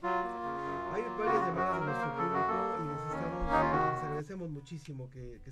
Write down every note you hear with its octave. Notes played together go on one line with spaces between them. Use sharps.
F#3 F4
A#3
C#3
F#2
F#3
A#3
C#3 F#4
F4
F#4
F#2
F#4
F#3 A#4
A#4
A#3 C5
A#4
C#3
A4
F#2 F#4
A#3 A4
D#2
D#3
D#2 C#4
A#3
D#2 D#4
F4
D#3 F#4
D#2